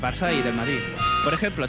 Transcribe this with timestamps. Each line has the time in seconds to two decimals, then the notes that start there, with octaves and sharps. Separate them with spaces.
0.24 A#3 F#4
0.62 A#4
0.95 F5 D#6